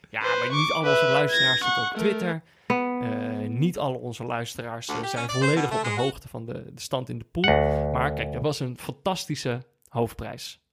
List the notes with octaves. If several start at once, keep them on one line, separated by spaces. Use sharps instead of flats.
B4 C5
C#6 D6
B4 E5
G#6 A#6
F#5 C#6
A3 A#4
B3
D2
G4
C#4
D5
C5
B2
A3
G#3
F#4
D2 F#5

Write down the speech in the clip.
Ja, maar niet al onze luisteraars zitten op Twitter. Eh, niet alle onze luisteraars eh, zijn volledig op de hoogte van de, de stand in de pool. Maar kijk, er was een fantastische hoofdprijs.